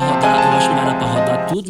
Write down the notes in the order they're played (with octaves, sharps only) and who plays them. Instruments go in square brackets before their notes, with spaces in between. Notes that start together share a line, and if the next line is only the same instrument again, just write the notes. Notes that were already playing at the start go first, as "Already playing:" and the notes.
Already playing: [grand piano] F3 C4 A5
C3
G#3 G#5
F3 A5
C4 G#5
C3
G#3
F3
C4 D#5
C3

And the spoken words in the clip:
rodar, eu acho que não vai dar para rodar tudo,